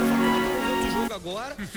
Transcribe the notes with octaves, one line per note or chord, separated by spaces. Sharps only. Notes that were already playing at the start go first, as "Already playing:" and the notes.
Already playing: D#3 F#3 A#3 C#4
B5
F#3 A#3 C#4 A#5